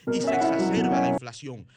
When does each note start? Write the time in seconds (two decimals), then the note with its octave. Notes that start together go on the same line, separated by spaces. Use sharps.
0.07 B2 A#4
0.24 C#4 E5
0.33 F#5
0.41 E4
0.59 F#3
0.76 B2
0.92 C#4